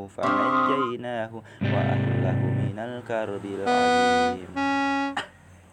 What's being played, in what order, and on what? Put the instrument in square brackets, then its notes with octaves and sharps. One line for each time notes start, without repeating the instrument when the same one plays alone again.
[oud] C4 D4 [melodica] G4 E5 C#6 [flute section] C6 D#6 F6
[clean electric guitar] C2 G#2 C3 G3
[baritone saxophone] B3
C#4